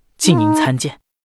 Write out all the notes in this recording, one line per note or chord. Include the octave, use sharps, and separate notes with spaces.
D#4
F4
D#4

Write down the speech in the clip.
进营参见。